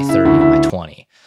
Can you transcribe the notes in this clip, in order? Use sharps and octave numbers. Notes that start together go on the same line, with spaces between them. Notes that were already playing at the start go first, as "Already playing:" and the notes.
Already playing: C#3
E4
D2 E4
E4